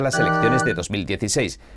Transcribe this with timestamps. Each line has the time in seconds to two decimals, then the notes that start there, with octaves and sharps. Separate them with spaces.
0.13 D#3 E3 G4 D5 F#6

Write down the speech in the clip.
las elecciones de 2016,